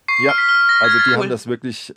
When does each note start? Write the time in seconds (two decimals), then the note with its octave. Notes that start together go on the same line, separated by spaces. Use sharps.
0.08 C#6 C7
0.29 F6
0.38 B6
0.49 F6
0.69 F6 A#6
0.84 G#6
0.89 F6
0.99 A6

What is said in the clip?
Ja, also die cool. haben das wirklich.